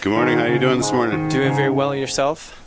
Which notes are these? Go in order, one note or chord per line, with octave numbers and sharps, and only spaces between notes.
G#2 D#3 G#3 D#4
C#3
G#2 G#3 D#4
D#3
G#2 C#3 G#3 D#4